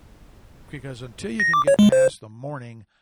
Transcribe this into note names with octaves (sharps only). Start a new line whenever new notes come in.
A#6
D6
C#5
G#3
C5